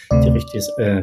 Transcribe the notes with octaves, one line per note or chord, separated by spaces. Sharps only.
D2 C3 A3 C4 D5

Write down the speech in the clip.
die, richtig, äh,